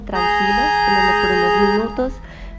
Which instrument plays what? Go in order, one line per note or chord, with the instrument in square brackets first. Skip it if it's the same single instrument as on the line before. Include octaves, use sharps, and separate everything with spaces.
[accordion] G#4 A#5 G6